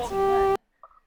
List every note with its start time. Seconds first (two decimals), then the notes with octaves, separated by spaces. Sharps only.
0.12 G4